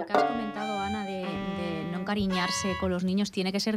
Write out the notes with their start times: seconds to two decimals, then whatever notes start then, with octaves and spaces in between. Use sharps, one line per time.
0.14 D3 C#4 F5
0.58 G5
1.22 G3
2.30 C#5 B5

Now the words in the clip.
lo que has comentado, Ana, de, de no encariñarse con los niños tiene que ser